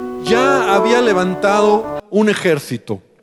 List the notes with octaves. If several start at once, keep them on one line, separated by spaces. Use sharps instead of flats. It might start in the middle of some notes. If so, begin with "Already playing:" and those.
Already playing: B3 F#4
D3 F#4
A3 E4 A4
D3 D4
A3 E4 A4
D3 D4